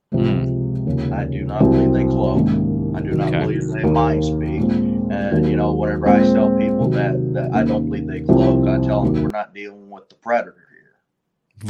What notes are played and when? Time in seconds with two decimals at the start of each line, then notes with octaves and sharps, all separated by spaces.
0.12 C#2 C3 F3 G#3
0.86 D#2 C#3 F3
1.60 C2 C3 F#3 C4
2.34 G#2 D#3 A#3 C#4
3.09 C3 D#3 F#3
3.84 D#2 D#3 A#3
4.58 A#2 G#3 C4
5.32 D#2 D#3 F#3
6.06 A#2 G#3 C4
6.80 C3 D#3 F#3
7.54 D#2 D#3 A#3 C#4
8.29 C2 C3 F3 C4
9.02 D#2 D#3 F#3